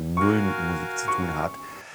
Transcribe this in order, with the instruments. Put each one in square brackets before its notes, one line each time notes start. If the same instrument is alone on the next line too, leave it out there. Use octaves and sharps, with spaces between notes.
[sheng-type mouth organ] F#4 A#4 F5 G#5 [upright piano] C#6
[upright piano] C#6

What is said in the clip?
null mit Musik zu tun hat.